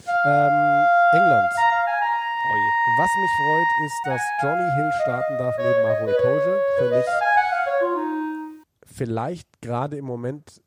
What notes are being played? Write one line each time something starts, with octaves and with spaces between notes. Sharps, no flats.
F5
F5
A#5
F5
G#5
A#5
A#5
F#5
G#5
F5
D#5
F5
D#5
C#5
C#5
D#5
B4
C#5
B4
D#5
F5
G#5
F#5
F5
C#5
F4
D#4